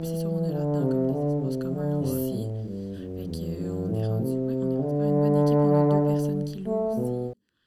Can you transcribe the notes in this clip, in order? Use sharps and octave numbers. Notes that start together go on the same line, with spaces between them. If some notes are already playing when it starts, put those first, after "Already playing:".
Already playing: E3
D3
C3
D3
C3
D3
C3
A2
G2
F#2
E2
F#2
A2
C3
D3
A3
B2